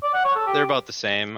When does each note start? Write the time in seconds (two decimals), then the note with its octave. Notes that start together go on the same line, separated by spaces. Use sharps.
0.03 D5
0.14 F#5
0.25 C#5
0.36 A4
0.47 G4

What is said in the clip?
they're about the same.